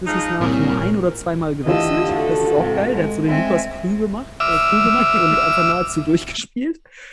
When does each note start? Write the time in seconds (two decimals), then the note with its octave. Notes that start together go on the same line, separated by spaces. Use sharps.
0.07 F3 G#3 D#4
0.41 C2 A#2 C#4 A#4
1.66 D3 E3 A3 F4 G4 D#5 E6
2.13 F#4 A4
2.57 G#2 C3
2.92 G#3
3.27 G#3 C4 E5 G#5
4.40 E5 D6 E6 F6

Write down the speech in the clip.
Wissens nach nur ein oder zweimal gewechselt. Das ist auch geil. Der hat so den Lukas Krü gemacht, äh, cool gemacht und einfach nahezu durchgespielt.